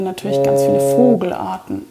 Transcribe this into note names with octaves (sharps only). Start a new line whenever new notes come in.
C#3